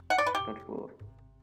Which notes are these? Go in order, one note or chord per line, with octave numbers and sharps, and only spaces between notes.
F#5
D5
B4
G4